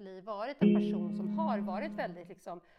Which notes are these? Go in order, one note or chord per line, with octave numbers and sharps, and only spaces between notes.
F3 G#3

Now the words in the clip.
liv varit en person som har varit väldigt liksom